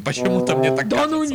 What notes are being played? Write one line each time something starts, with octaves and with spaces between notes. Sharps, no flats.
B2
C3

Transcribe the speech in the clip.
Почему-то мне так Да ну кажется.